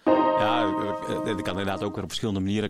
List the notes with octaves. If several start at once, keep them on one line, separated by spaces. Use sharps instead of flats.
D#4 C5 A#5